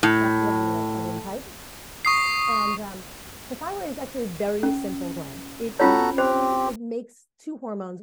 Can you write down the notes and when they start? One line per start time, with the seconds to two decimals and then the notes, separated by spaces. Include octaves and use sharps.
0.03 A2
2.05 C#6 D#6 C7
4.63 C#4
5.80 C#4 F4 F#4 A4 C#5 A#5
6.18 C4 G4 C5